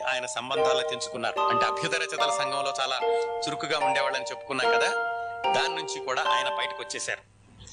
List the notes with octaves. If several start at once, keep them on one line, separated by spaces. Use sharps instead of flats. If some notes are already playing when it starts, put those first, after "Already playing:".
Already playing: D#5 A5
A#4 D#5 G5 C6
G4 D5 A5 C6 D#6
D5 F5 A#5 D6
A#4 F5 A5
D5 G5 A#5
A#4 F5 A#5 F6
G4 C5 G5 A#5
D5 A5 C6 G6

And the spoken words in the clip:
ఆయన సంబంధాలను తెంచుకున్నారు. అంటే అభ్యుదయ రచయితల సంఘంలో చాలా చురుకుగా ఉండేవాళ్ళని చెప్పుకున్నాం కదా దాని నుంచి కూడా ఆయన బయటకు వచ్చేశారు.